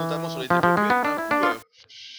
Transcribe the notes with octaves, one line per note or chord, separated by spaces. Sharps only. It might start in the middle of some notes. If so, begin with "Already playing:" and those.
Already playing: E3
F3
F3
G#3
B3
D4
E4
D4
F4